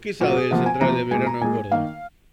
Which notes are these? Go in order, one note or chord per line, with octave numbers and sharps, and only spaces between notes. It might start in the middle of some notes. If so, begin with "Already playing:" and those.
A#2 F#3 A#3 F#4
G#4
C3 F3 A#3 F#5
G#5
C3 F3 A#3 A#5
A#2 G#3 G#5
A#5
A#2 G#3 G#5
D#3 A#3 F5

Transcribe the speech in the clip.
¿Qué sabe del central de Belgrano de Córdoba?